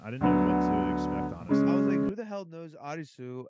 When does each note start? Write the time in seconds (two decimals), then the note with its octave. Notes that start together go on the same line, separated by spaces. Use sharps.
0.21 D2 D3 F#3 B3
1.49 C#3 G#3 C#4